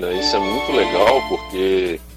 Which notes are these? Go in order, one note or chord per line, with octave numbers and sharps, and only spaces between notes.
D4 F#4 A4 A5
D4 F#4 A4 C#6
A3 D4 F4 A4 C6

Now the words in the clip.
né? Isso é muito legal porque